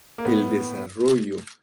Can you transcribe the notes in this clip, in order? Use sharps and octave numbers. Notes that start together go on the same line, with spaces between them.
A#3
A2 B3